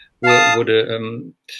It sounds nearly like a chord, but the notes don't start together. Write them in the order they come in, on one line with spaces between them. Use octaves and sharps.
F5 A5 D#6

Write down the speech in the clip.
wurde, ähm,